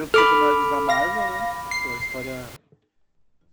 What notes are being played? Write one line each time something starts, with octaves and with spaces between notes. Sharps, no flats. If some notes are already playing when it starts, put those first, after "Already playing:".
A4 B5 D6 F6
F5 A#6
C7